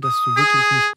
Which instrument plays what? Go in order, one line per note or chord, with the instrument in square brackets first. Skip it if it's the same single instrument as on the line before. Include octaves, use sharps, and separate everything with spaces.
[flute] D#6
[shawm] G#4